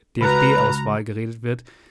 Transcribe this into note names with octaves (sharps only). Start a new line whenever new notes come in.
C#2 F#4 B4 A#5 B5 F6 F#6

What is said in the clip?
DFB-Auswahl geredet wird.